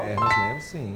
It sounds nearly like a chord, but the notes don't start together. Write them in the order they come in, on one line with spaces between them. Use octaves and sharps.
C6 E6 A5 B6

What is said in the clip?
Termas, lembro sim.